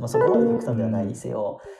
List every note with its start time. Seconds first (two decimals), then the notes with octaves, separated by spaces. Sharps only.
0.14 A4
0.21 B4
0.28 F#4
0.34 A#3